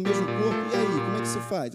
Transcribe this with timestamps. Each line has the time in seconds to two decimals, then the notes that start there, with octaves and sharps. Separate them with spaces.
0.05 A#2 G3 G4
0.28 A#2
0.51 A#2 A3 A4
0.74 A#2 G3 G4
0.97 A#2
1.19 A#2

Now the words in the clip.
mesmo corpo. E aí, como é que se faz?